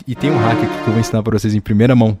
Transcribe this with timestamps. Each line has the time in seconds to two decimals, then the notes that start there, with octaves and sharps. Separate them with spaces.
0.14 D3 F#3 D#4 F4
0.64 F4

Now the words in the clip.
E tem um hack aqui que eu vou ensinar para vocês em primeira mão.